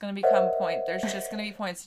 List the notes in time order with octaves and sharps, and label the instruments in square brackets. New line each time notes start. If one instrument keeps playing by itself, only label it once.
[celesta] A#4 C5 C#5 D#5 E5 F#5